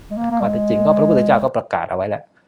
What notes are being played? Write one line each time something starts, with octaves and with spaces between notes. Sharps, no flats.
G#3
A#3
A#3
G3
G#3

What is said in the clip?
นะข้อเท็จจริงก็พระพุทธเจ้าก็ประกาศเอาไว้แล้ว